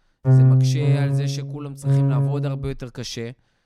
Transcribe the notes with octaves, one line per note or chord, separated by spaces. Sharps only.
C3
C#3
C#3